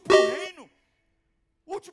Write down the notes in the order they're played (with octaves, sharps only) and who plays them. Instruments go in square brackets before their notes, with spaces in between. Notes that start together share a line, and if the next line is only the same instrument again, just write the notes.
[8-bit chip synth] F#4 G4 D#5